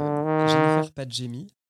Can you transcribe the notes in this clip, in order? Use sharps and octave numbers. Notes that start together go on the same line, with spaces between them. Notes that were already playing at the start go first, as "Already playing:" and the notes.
Already playing: D3
D#3